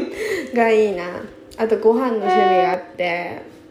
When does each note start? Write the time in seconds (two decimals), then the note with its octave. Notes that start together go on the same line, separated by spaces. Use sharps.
2.23 F#4